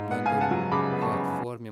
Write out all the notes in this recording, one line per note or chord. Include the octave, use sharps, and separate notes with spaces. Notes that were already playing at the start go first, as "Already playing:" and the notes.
Already playing: G#2
B3 F#5
F5 G#5
C#3
F#5 A5
F#3
C#3 B5 D6
B3
A5 C#6
C#3